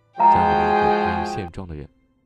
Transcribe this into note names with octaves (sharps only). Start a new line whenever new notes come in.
F3 G#3 F#4 G#4 F5 G5 A#5